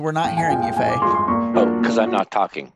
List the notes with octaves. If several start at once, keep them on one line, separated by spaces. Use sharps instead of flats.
A2 G5
G#5
F3 G#3 G5
G5
A2 G#5
D6
F3 G#3 C6
C6
A#2 C#6
F3 A#3 D4 F#4
A#2
F#4